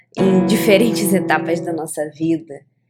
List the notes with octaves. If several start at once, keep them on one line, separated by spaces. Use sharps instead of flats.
C#3 E3 F#3 A#3 B3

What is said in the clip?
em diferentes etapas da nossa vida,